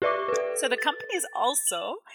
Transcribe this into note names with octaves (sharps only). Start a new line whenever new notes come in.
G4 B4 D5 E5 C#6 D6
A4 B4
A6
F#7